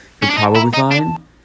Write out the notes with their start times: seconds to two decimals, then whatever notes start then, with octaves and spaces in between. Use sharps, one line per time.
0.22 C#4
0.30 D4
0.37 D#4 A5
0.55 E4 A#5
0.73 D#4 A#5
0.91 D4 A5